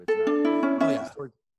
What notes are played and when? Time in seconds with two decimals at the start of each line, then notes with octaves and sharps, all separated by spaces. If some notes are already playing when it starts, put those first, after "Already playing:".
0.08 A4
0.27 D4
0.45 E4
0.63 C#4
0.80 C#4 E5